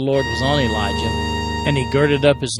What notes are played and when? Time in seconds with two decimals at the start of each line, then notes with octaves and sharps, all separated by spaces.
0.14 D#2 G#2 A#5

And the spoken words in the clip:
Lord was on Elijah, and he girded up his